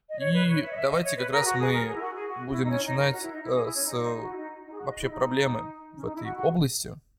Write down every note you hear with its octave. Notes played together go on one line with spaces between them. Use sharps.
D#5
C#5
B4
C#5
E5
D#5
E5
D#5
C#5
B4
A#4
G#4
F#4
G#4
A#4
G#4
E4
F#4
G#4
F#4
E4
D#4
C#4
D#4
A#4
F#4
E4
D#4
E4
G#4
E4
C#4
D#4
D#4
G#4
F#4
E4
D#4
D#4
G#4
F#4
D#5
E4
D#4
C#4
D#4
E4
F#4
F#4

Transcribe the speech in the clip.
И давайте как раз мы будем начинать э, с вообще проблемы в этой области.